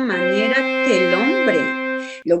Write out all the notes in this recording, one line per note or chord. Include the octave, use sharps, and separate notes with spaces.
C4 C5